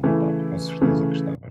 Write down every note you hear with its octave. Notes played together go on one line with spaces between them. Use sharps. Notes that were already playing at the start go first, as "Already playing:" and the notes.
C#3 E3 A3 E4
C#3 E3 A3 E4